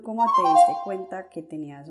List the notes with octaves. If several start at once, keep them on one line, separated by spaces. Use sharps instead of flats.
A#5
C#6
C6
G5
F5